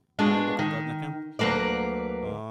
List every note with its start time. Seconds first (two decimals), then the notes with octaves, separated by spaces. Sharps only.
0.19 G#3 B3 D4 F4 F#4
0.59 D#3
1.39 D2 F#3 A#3 B4 D5